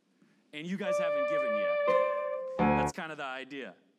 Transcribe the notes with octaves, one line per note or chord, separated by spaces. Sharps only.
D5
C5
D2 G#5